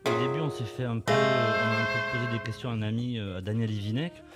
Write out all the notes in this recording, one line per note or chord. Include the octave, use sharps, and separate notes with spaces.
D#3 F#3 F4 G#4 E5
A#2 G#3 A3 G#4 C5 D#5 F5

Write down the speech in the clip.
Au début, on s'est fait un peu, on a un peu posé des questions à un ami, euh, à Daniel Ivinec,